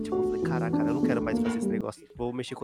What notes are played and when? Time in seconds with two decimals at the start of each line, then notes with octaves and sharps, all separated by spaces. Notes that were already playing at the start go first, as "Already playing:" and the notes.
Already playing: A3 D4
0.12 F#4
0.42 E3
0.73 D4
1.03 A3
1.32 A#3
1.62 G3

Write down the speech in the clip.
Tipo, eu falei, caraca, cara, eu não quero mais fazer esse negócio, vou mexer com